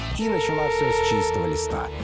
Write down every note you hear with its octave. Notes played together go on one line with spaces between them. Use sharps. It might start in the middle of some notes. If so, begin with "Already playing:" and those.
A4 A#4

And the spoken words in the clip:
и начала все с чистого листа.